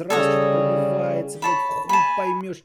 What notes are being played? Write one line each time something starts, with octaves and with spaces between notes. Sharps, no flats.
C#3 G3 A4 C#5 D#5
C#5 A5 B5
G#5 A5 B5